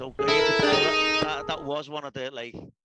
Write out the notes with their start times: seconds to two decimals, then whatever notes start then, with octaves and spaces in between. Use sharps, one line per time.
0.19 G#4
0.28 E4 A4
0.39 A#4
0.51 A#4
0.62 D4 G#4
0.73 D#4 G#4